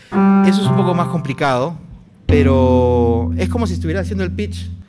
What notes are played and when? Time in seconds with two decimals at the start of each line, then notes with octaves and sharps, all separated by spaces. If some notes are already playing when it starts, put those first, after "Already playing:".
0.12 G3
0.63 C3
2.29 F2 B3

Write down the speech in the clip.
Eso es un poco más complicado, pero es como si estuvieras haciendo el pitch